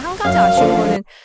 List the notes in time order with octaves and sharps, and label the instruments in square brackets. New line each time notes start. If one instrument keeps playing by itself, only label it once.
[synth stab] F#2 F5
D3 F3